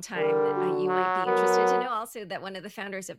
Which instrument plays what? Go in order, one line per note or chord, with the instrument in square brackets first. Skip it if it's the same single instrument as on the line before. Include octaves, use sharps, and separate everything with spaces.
[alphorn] D3 [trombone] G3 [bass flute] A#4
[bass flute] F#4
[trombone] F#3
[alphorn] F#3 [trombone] B3 [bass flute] A#4